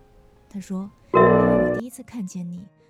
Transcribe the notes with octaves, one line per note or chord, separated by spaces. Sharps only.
B1 F#4 A#4 D5 E5